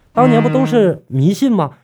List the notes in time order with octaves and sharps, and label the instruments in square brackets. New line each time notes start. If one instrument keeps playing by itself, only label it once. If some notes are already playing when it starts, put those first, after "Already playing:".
[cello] D#3